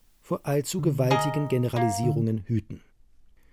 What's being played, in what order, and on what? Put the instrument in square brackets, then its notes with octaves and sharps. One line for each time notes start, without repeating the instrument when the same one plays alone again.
[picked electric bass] D3
[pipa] G#4 A#4 D#5
A#3
[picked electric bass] D3